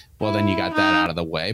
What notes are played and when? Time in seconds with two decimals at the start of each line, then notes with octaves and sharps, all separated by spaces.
0.22 E4
0.74 D#4